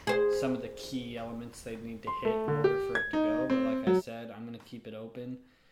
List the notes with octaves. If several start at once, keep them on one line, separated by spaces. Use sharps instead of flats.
G#4 C5
C6
A3
D3
G4
G#6
D#4
C4
F#3